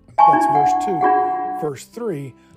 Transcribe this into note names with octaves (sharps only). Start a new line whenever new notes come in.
E5 G#5 A5 C#6
D4 E4
F#5
D4 F4 G#4 F#5